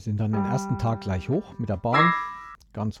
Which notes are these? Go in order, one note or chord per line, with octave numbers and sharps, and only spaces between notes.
G3
B5 D6 E6 G#6 A#6 C7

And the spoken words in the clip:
sind dann den ersten Tag gleich hoch mit der Bahn, ganz